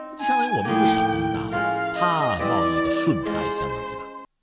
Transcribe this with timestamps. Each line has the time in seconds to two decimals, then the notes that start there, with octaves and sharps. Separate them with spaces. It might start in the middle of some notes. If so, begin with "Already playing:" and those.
Already playing: C4 D#4
0.21 G#5
0.65 A2 F3 A#3 G5
1.52 G#3 C#4 F4 A#4 F5
1.96 D#5
2.39 E3 G3 C4 E4 D5
3.26 G#3 C#4 F4 C5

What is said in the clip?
就相当于我们一个省那么大嘛，它贸易的顺差也相当之大，